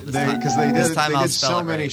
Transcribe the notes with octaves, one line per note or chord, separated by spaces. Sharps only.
A#3 F#5
B2
A#3 G5
F#5
A#3 B4